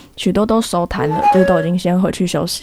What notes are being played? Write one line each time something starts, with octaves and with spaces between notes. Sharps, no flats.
A4
A5
G#5
C#5